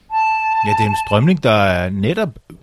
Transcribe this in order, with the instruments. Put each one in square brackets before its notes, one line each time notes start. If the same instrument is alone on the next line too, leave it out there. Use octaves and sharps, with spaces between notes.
[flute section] A5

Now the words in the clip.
Ja, det er en strømning, der er netop